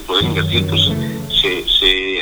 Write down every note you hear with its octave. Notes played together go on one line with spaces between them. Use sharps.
F#2 D#3 F#3
F#2 D#3 F#3
C#3 E3 A3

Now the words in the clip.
poder invertir pues se, se